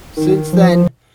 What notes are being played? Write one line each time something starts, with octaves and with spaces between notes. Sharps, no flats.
D#3
F3